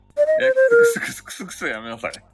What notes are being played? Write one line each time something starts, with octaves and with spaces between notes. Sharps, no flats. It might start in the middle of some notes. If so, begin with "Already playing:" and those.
D5
D#5
C5
C5
A#4